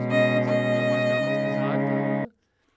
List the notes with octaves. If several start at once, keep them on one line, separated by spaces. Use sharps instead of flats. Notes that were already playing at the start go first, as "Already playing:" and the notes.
Already playing: B2 G#3 C#4
D#5
D#5
C#3 G#3 D#4